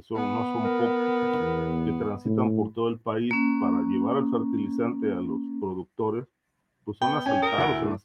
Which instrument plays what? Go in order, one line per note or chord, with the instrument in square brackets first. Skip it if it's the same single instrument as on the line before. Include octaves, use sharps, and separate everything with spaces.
[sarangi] B3
[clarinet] A#4
[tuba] E2
A2
[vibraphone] A#3 C#4
[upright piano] B3 [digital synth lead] G5
[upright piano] C#4 C#5 [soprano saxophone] G#5
[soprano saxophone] A#4 [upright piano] D#6
[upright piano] D2 F#5 D7 [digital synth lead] E4
[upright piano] D3 A3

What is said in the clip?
son, no son pocos, que transitan por todo el país para llevar el fertilizante a los productores, pues son asaltados en las